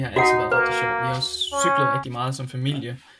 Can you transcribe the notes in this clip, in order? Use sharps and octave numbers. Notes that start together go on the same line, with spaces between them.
D#4 F#4 F#5
A#3 B4
C#4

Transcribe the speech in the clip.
har altid været rigtig sjovt. Vi har også cyklet rigtig meget som familie.